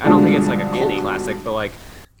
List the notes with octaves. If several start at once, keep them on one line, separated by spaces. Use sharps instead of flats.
G2 B2 D3 F3 G#3 D4